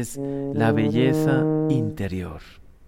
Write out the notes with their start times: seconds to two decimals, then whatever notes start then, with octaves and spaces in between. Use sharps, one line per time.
0.16 C#3
0.55 D3
0.93 D#3